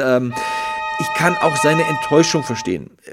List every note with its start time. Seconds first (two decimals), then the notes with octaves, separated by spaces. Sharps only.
0.32 D#5 A5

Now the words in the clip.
Ähm, ich kann auch seine Enttäuschung verstehen